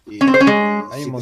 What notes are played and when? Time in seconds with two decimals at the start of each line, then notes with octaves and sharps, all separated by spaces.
0.21 C#4
0.27 C4
0.34 C5
0.40 C#4
0.47 G#3